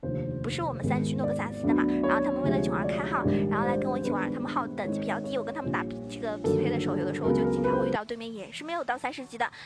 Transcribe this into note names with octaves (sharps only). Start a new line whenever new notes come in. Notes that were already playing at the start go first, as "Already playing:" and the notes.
F1 D#2 D3 F3 C5
G#1 G#2 D#3 G#3 B3
D5
D2 D3 F#3 B3 D4
C#5
D2 C3 F3 G#3
D5
A#1 G#2 D#3 G3
C5
G2 D#3 G#3 B3 D4 B4
G#2 D#3 G#3 C4 D#4 C#5
C#5
A#1 A#2 G3
G1 G2 D#3 F#3 A#3 A4
C#2 C#3 F#3 B3 A#4
A#4
B4
C5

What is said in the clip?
不是我们三区诺克萨斯的嘛，然后他们为了囧儿开号，然后来跟我一起玩。他们号等级比较低，我跟他们打这个匹配的时候，有的时候就经常会遇到对面也是没有到三十级的。